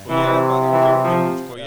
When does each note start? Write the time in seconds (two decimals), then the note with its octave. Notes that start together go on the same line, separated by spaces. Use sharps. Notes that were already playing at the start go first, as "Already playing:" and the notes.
0.09 C3 E3
0.73 E3
1.05 F3